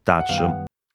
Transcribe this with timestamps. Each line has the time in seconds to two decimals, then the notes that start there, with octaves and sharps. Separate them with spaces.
0.20 F#5
0.29 F#2 D#3 G3 B3 F5
0.38 G5
0.44 F#5